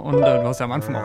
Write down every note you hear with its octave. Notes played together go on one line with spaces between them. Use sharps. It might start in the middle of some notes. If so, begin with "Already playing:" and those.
B4 D5 E5